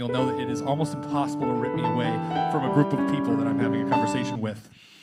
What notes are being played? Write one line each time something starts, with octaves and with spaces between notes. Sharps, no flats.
B4
G2 A4
D3
D4
D3
B3 A4
B4
E3
A5
E3 G5
F#5
E4 G5
G3
C#4
C#3
G3
D4 A5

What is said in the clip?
you'll know that it is almost impossible to rip me away from a group of people that I'm having a conversation with.